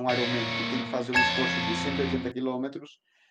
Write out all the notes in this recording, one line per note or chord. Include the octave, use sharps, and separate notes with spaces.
A#2 C#5
F2 C#5 A5 G#6 E7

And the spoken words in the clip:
um Ironman, que tem que fazer um esforço de 180 quilômetros,